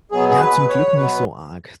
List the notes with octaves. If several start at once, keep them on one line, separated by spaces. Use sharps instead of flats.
B2 F#3 B3 G#4
G#4
B4
C#5
B2 F#3 B3 B4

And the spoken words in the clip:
Ja, zum Glück nicht so arg.